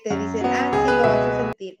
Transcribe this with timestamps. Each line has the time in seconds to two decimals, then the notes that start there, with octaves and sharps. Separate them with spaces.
0.11 F#2
0.41 F#3 B3
0.72 C#2 G#4
0.88 B4
1.04 B2 G#3 E5